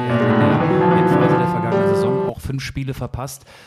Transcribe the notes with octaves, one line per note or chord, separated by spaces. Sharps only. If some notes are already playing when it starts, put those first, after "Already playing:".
Already playing: B2
A#2
G#2
A2
D3
D#3
E3
F#3
F3
E3
D3
E3
F3
G3